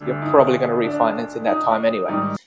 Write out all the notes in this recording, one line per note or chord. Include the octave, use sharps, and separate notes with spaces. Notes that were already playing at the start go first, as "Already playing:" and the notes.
Already playing: D2 D3 G3 D4
D#4
D4
D#4
G#2 D#3 G3 D#4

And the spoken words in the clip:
You're probably going to refinance in that time anyway.